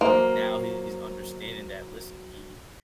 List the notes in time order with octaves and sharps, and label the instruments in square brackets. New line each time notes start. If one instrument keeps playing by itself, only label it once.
[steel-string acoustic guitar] F#3 C5 [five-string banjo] A#3